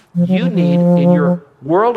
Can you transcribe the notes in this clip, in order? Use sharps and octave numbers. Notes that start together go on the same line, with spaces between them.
F3
F#3
F3
F3